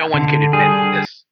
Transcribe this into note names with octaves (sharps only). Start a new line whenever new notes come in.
D3
G3 G#4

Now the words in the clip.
No one can admit this.